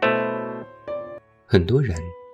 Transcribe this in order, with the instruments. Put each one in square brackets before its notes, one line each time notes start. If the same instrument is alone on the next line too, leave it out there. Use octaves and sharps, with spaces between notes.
[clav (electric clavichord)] B2 A3 E4 [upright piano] C5
[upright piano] D5